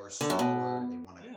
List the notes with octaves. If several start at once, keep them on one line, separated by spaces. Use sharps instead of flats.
D3
F#2
B2